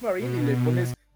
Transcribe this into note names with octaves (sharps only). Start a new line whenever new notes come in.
B2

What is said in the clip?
Marine y le pones